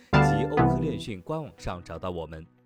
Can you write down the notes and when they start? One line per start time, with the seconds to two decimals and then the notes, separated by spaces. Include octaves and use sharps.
0.13 D2 D3 G3 B3 D4 F5 A5
0.57 C2 C3 E3 B3